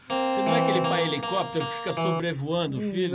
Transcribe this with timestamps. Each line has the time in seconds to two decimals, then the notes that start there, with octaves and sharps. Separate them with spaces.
0.09 A#3 C4
0.47 E3
0.84 A#3
1.23 A#3
1.60 A#3
1.97 E3